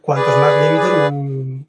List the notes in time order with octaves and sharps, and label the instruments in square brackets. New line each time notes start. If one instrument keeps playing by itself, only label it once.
[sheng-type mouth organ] G#4 B4 D5
G#4 B4 D5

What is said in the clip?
cuantos más límites mm,